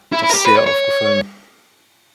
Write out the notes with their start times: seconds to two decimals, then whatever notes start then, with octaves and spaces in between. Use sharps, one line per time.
0.13 E4
0.23 E4
0.30 A#4
0.34 G4
0.45 B4
0.55 C#5
0.66 C#5